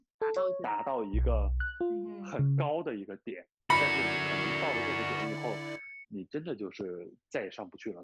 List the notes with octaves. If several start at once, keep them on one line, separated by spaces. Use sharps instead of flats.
A4
C#5
A#5
B1
F#6
F4
C#3
D3 E4 F#4 A#4 D5 B5 C#7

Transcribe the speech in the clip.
达到达到一个很高的一个点，但是你可能到了这个点以后，你真的就是再也上不去了。